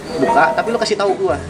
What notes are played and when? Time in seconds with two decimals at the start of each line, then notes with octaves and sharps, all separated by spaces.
0.22 D#5
0.25 E5
0.28 A#5